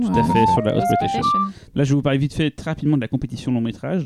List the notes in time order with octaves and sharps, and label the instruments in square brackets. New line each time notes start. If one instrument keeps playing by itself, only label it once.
[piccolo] A#5
A#5
A5
D#5
F5
G5
D6